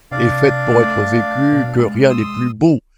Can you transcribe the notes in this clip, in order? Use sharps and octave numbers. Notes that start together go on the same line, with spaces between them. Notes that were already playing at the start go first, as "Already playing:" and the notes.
C3 D4 D5 F5
A3
B2
G#3
C6 D#6 E6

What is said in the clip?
est faite pour être vécue, que rien n'est plus beau